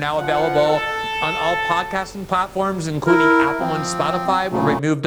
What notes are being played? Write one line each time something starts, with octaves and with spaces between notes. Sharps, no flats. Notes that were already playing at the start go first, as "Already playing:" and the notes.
F3 F#5
A4
E4 A#4
F3 C4
A#2 C#3 F#3 A3